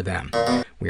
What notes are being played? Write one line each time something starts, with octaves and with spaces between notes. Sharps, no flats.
A#2
B2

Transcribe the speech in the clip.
them. We